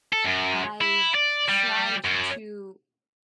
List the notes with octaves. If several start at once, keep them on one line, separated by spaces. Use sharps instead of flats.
A4
F#2
E4
D5
G3
F#2